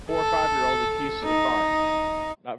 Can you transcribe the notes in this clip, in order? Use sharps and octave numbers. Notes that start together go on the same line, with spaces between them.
A4
D#4